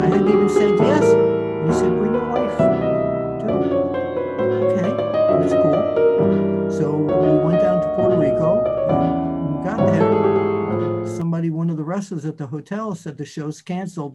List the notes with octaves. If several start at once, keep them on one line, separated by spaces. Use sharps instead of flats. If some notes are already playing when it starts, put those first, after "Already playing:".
Already playing: D#2 D3 G3 F#4
G4
G#4
G4
G#4
A2 E3 G3 A4
A#4
D#2 D#3 F#3
B4
D5
D2 C3 E3 G3 E5
D#5
F#2 D3 F3 D5
C#5
C5
B4
A2 F#3 C5
C#5
D5
D5
D#5
F#2 D3 F3 E5
D#5
D5
A#4
G2 E3 G3
D2 D3 F#3 C#5
D#5
D#5
C2 A#2 F#3 D#5
D#5
D#5
D5
C#5
E2 C#3 E3 D5
G#2 E3 G3 C#5
A4
G#4
G4
G#4
A2 F3